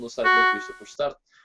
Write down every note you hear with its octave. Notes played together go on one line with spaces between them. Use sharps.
F#4